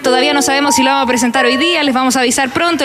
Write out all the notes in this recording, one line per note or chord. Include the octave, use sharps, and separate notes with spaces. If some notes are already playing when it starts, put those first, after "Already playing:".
F4 A#4 F#5
A5 A#5
D5 D#5 C#6 A#6 F#7
G5